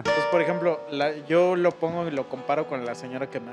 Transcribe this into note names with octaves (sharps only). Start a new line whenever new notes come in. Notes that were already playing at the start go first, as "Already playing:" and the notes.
A#4 D5